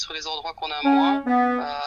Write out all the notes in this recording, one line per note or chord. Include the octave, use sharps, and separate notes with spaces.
C#4
B3